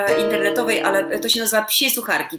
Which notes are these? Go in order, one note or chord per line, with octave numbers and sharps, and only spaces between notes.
D3 E4 A#4 D#5